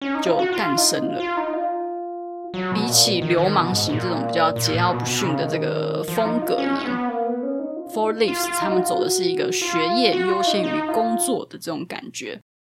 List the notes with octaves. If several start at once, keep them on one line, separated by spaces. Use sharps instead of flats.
C#4
D#4
F4
F#4
F4
D#4
F4
F4
D#4
F4
F#3
B2
A#2
B2
D#3
D#3
B2
G#2
A#2
A#2
A#2
B2
B2
C#3
D#3
F3
D#4
F4
C#4
C#4
B3
A#3
B3
C#4
D#4
F4
D#4
F4
F4
F4
D#4
F#4
F4
F#4
F4
F#4
F4
D#4
D#4
F4